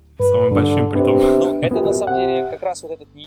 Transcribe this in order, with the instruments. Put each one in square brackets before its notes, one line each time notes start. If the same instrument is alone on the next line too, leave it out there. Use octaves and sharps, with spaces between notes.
[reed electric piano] G2 [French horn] B4
[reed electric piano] G2 D4 [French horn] D3
[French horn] C3 [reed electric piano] B3 D4 B4
[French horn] F#2 [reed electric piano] B3 F4 G4
[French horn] C3 [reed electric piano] F#5